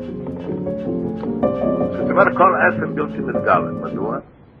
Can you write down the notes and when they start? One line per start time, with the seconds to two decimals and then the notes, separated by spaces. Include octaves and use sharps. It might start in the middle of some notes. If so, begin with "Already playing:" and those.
Already playing: E2 C5
0.08 C#3 F#3
0.28 F2
0.46 D3 F#3
0.66 D2 C#5
0.85 C3 F3 A3 C4
1.04 D2
1.24 D3 G3 A#3
1.42 C2 C5 D5
1.61 C3 F3 G#3 B3 C#5 D#5
1.75 C#5
1.80 F#2 C5 D5
2.00 D3 F#3 B3 C#5
2.19 B2 C5
2.39 G#3 B3 C5
2.58 A2 C#5
2.77 E3 G#3 C#4
2.96 D2
3.15 D3 F3 G#3
3.35 G2 C5 D5
3.53 E3 G#3 B3
3.72 D2
3.92 D3 F3 A#3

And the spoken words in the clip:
זאת אומרת, כל עצם בלתי מתגלה. מדוע?